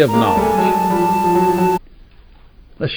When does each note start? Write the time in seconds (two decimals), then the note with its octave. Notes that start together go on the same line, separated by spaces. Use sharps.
0.08 A#5
0.13 G#3 A#3
0.25 A5
0.35 G3 A3
0.41 G#5
0.57 F#3 G#3 A5
0.90 F3 G3
1.24 F3
1.35 F#3
1.47 F3
1.58 F#3